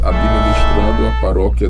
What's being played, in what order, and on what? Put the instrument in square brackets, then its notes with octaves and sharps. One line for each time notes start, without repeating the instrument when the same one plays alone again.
[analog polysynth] A#2 A3 [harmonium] D#3 E4 G#4 [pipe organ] A4 [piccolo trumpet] E5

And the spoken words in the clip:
administrando a paróquia